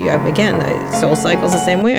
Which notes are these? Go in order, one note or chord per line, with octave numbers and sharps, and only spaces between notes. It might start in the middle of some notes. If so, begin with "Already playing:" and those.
Already playing: F#2 G#3
F#1
F#1
A3 F5
F#5
F#3 G#5
F#5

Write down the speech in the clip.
You, um, again, Soul Cycle's the same way.